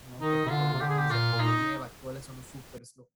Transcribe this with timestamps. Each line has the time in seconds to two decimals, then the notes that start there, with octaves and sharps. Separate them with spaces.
0.20 D#3 D#4
0.45 C3
0.50 D3 F4
0.73 C3
0.80 D3 G4
0.89 G#4
0.98 G4
1.10 A#2 F4
1.33 A#2
1.40 D#4